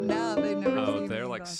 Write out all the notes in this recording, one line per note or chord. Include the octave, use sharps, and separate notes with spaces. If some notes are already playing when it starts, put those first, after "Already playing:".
Already playing: C3 E3 G3
E4
D4
C4
D4